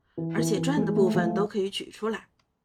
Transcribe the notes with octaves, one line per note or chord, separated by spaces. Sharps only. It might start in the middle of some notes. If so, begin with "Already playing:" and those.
E3
E3
E3
G#3
A3
F3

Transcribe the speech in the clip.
而且赚的部分都可以取出来，